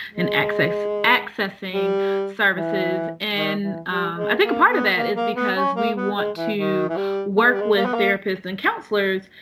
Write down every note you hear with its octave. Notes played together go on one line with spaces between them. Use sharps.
G#3
G3
E3
D#3
E3
G3
G#3
A#3
B3
A#3
A#3
B3
C#4
A#3
B3
G#3
E3
D#3
E3
G3
A#3
G#3
G3
G#3
A#3
B3
A#3